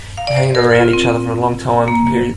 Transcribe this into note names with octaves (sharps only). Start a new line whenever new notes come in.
F5
D5
C5
A#4
F4
C4
A#3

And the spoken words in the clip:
you're hanging around each other for a long time period of